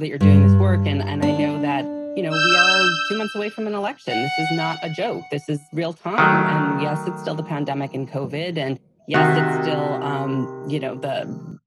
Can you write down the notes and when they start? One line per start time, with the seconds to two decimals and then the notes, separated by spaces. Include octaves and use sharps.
0.21 G2
1.22 D4
2.29 E6 G6
4.08 F#5
6.18 D#3 F#3 A3
9.14 C3 D#3 F#4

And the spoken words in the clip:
that you're doing this work and and I know that you know, we are two months away from an election. This is not a joke. This is real time. And yes, it's still the pandemic and COVID. And yes, it's still, um, you know, the